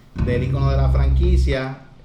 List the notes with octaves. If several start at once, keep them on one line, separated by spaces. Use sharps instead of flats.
F#1 C2